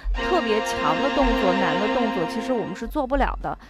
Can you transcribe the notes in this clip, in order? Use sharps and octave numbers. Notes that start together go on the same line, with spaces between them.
A#3 C4 F4 A#5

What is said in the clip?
特别强的动作、难的动作，其实我们是做不了的。